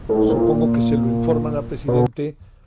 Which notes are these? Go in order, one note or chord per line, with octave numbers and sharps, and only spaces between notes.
A2
A#2
B2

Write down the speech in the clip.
supongo que se lo informan al presidente,